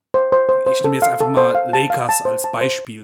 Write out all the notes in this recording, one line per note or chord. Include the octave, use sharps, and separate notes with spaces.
C5
C5
C5
C5
A4
F5
A4
C5
F5
A5
F5
A5
C5
A5
C5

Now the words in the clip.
Ich nehme jetzt einfach mal Lakers als Beispiel.